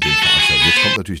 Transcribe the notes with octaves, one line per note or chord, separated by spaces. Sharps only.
A4
F#4
G#4
B3
C5